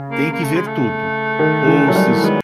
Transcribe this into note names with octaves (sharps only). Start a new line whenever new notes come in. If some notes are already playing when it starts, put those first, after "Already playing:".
Already playing: C#3
A#3
A#3
A3
G#3
A3
D#3
E3
F#3
G3
G#3 B3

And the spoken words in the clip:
Tem que ver tudo. Posts,